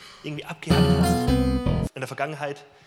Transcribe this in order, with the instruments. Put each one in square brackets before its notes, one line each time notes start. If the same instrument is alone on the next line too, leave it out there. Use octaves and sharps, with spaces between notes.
[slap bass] E2 F#3 [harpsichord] C#3 F3 D4
[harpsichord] B1 F4 C6
[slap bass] C2 C4 [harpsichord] B3
[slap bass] E1 D2 G2